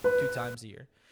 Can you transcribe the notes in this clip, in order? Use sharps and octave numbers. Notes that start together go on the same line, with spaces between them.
B4